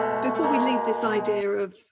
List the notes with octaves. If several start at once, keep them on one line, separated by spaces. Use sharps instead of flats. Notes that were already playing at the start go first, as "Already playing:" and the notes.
Already playing: B2 G#3 A3
A3
B2 G#3 A#3
B2 G#3